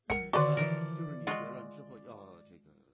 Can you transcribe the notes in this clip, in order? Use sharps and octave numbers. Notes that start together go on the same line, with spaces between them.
A#4 F#5 C#7
D3 D#3 F#4 B4 D5 D6
E3 F3 A#4
G#3 F4 F#4 D#5 F#5